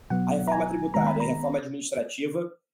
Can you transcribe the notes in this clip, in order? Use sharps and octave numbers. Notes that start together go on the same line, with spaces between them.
B2 F#3 B3 F#5
A#5
G#5
D#3 G#3 B3 A#5
B5
A#5